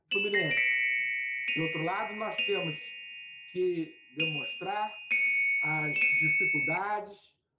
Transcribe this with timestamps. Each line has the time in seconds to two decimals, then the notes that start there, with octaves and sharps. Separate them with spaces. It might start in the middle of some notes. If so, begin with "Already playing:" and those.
0.11 E7 F#7
0.34 A#6 C7
0.51 D7
0.57 B6 C#7
1.48 D#7 F7
2.38 D#7 F7
4.20 D#7 F7
5.11 C#7 D#7
5.96 E7
6.01 C#7 D#7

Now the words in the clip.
fluminense. De outro lado, nós temos que demonstrar as dificuldades,